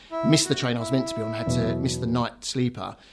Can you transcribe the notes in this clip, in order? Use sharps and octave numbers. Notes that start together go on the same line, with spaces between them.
E4
F#4
E4
E2 B2 F#3 B3